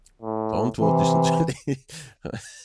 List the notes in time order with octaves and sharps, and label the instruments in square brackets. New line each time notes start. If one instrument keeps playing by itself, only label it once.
[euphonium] A2
[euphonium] C3 [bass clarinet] E3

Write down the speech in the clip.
Die Antwort ist natürlich,